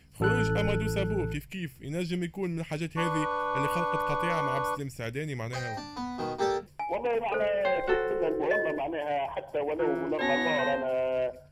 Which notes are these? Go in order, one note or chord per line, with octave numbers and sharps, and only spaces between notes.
A1 A4 F#6
D4 B4 C#6
C5 D#5 G5
D4
B3
B2 D#3
A#3 G4 A4 D5 D#6
G#5
A4 C5
C5 G5
F#4 A4
D#5
E3 F4 A#5 F#6
B3 F#4 C#5 G#5 A5 A#6
C5 A5 C6